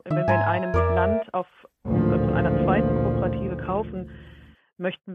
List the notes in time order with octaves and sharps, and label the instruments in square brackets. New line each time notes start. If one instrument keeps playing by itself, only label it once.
[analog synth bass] D#3 [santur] E5
[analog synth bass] G#2 [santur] G#5 A#5 C6
[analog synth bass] F2 [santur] A#4 D5 E5
[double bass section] A1 D2 A#2 F3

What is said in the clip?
wenn wir in einem Land auf von einer zweiten Kooperative kaufen, möchten